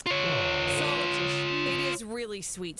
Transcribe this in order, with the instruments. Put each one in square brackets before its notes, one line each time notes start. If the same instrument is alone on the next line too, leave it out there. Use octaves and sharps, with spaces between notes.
[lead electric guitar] F4 C#5